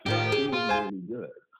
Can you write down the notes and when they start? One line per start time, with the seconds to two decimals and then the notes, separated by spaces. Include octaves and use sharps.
0.06 A2 D#3 F3 G4
0.32 G#4
0.53 F4
0.69 C5 G#5